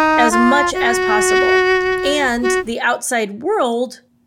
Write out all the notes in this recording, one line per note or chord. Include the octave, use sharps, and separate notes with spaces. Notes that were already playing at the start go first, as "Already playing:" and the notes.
Already playing: D#4
F4
F#4
F#4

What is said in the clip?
as much as possible. And the outside world